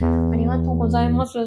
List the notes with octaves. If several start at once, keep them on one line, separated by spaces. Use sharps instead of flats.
E2